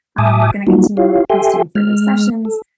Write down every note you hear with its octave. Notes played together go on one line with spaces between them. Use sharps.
A2 E5 G#5 A5 D6 D#6
F#3 G3 A#3 D#4 F4 F#4
E4 F4 G4 C#5 F5
G4 A4 E5 G5 G#5 C6
G#3 F6
A4